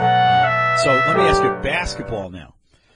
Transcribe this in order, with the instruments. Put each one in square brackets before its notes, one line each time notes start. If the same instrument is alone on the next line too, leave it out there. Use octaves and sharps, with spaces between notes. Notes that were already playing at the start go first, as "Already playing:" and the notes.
Already playing: [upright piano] B2 F#3 A3 [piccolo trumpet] F#5
[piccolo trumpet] E5
E5
[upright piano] G2 F#3 A3 [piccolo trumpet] G4